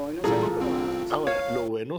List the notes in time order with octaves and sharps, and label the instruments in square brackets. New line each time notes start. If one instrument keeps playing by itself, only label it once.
[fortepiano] A1 A4 A#5 [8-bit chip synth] A#2 G3 [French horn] F4 [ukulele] G#4
[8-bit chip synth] C2 C4
[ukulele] C#5 [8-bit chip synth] F5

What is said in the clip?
hoy no se ha comprobado. Ahora, lo bueno